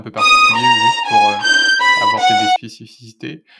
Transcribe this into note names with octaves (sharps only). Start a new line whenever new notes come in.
D#6
A#5
G#5
G6
B5
F#5